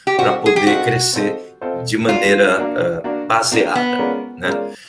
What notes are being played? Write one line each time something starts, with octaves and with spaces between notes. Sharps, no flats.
G4
C4 F4 F#4 A4 C5 D#5
G#4
G4
C4 F4 F#4 A4 C5 D#5
C4 F4 A4 C5 D#5
C4 F4 A4 C5 D#5
A#3 D4 F4 F#4
A#3 D4 F#4
A#3 D4 F#4
A#3 C4 D4 F#4
B3
G#3 C#4 F4 A#4 D5
G#3 C#4 F4 A#4 D5